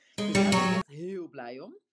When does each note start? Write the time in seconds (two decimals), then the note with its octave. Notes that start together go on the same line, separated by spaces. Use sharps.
0.18 G#3
0.35 G3
0.52 F#3